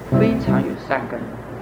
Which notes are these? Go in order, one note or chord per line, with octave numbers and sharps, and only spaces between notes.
C3 G3 C4 E4
D2
C3 G3 C4 E4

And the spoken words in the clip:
非常有善根。